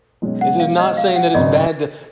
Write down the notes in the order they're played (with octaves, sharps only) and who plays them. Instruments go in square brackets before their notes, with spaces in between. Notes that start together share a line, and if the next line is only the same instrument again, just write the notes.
[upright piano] B1 B2 G#3 C#4
[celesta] F#5
F5
D#5
F5
F#5
[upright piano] G#1 F#2 C#3 [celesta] D#5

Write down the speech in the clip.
This is not saying that it's bad to